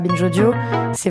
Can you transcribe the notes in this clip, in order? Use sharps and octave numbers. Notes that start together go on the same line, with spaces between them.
A#2 C#5 C#6
B2 B3 C#4
A#3 A#4
E4 F#4 G#4